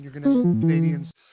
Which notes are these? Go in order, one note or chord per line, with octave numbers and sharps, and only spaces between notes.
C#4
B3
F3
A2
E3